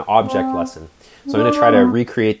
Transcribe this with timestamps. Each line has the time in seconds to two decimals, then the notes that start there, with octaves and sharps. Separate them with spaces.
0.22 C4
1.25 C#4
1.34 D4
1.52 D4
1.71 B3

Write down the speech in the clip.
object lesson. So I'm going to try to recreate